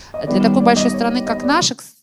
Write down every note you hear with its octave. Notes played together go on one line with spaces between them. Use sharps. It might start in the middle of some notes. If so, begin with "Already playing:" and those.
D#5
D#3 G3 B3 D5
C#5
D5
D#5
C#5
D#5
D5